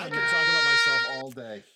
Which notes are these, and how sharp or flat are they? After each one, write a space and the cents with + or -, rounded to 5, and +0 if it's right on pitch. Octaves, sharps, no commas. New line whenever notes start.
A#4 +0